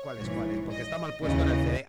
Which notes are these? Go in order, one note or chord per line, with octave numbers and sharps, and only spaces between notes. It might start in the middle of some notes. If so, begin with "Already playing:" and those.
Already playing: C#5
A#1 G#2 E3
D#5
D#2 C#3 E3 D#5